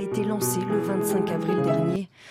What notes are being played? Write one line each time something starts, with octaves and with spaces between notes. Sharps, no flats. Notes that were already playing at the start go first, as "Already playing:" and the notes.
Already playing: G3 A#4
B2
B2
E3 G#4
G#4
G#3
G4
E3 G#4
G#4
C#3
E5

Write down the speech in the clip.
été lancée le 25 avril dernier.